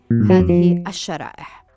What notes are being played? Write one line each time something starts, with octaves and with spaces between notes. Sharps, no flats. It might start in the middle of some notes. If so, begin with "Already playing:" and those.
A#2
G#2
F#3
F2
F3